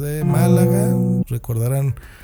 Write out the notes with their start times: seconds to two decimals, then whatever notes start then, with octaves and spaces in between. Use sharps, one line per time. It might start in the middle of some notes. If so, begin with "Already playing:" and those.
0.21 F3
0.29 B2
0.37 F#3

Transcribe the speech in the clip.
de Málaga. Recordarán